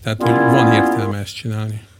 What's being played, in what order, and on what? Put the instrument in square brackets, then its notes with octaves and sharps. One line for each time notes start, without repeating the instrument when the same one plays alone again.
[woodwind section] G3 A#3 B3 C#4 E4 F4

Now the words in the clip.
Tehát, hogy van értelme ezt csinálni.